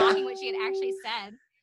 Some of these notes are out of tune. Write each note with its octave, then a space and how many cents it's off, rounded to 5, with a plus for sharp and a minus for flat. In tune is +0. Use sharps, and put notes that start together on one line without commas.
G4 -30